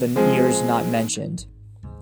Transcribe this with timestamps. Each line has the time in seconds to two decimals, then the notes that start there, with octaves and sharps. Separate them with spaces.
0.16 F3 G#3 C4